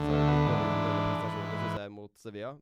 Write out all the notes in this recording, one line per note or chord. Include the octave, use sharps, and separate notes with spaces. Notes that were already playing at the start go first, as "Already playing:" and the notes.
Already playing: D2 D3
A3
B3
G#2 E3 D4
G#2 E3 B4
B4
B4